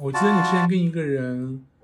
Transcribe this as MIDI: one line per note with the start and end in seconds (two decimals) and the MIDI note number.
0.14 0.65 65
0.14 0.65 66
0.14 0.65 74
0.14 0.65 81